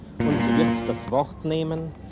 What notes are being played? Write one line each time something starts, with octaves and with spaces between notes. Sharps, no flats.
A#2
G2
A#2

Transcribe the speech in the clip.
und sie wird das Wort nehmen,